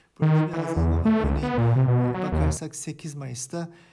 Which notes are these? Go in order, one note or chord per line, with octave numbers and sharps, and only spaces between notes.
D#3
E3
E2
A3
C#2
B3
A#2
C3
B2
F#3
D#2